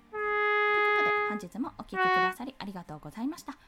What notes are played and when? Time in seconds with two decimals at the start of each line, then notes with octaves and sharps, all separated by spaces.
0.15 G#4
1.96 F#4